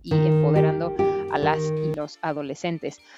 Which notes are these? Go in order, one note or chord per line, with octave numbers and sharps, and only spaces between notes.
D#3
G4
G4
D#3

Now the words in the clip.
y empoderando a las y los adolescentes.